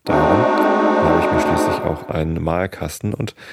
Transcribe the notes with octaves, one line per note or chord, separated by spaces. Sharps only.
G#3 A3 C4 D4 D#4 F#4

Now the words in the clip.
Darum habe ich mir schließlich auch einen Malkasten und